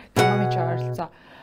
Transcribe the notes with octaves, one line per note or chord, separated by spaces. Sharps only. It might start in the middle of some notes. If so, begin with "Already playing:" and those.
B2 G#4 C5 F#5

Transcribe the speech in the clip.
Ганамич ойролцоо